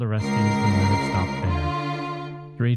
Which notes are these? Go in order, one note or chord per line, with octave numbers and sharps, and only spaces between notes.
C#2 A#4 C7
D3 F4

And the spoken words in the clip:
Orestes, we might have stopped there. Three